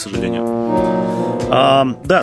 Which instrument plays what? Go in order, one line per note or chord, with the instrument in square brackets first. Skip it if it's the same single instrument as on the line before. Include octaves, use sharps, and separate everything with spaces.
[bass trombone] A#2
[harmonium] F#3 D#4
B2 F3